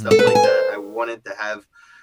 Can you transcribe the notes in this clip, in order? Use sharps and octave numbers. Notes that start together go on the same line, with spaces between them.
A4
B4
A5
G#5
C5